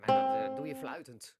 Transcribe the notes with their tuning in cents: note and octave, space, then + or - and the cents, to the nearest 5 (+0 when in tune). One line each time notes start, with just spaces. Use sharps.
C4 +20